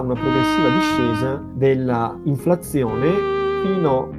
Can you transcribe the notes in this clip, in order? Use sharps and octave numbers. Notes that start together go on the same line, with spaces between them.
D#4
G4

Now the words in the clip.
una progressiva discesa dell'inflazione fino